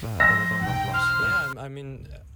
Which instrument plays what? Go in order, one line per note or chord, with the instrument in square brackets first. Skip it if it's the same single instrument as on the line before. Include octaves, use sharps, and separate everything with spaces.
[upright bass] F3 [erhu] C5 [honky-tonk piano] E6 A#6
[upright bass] B1 E2 [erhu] G5
[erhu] C5 [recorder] F6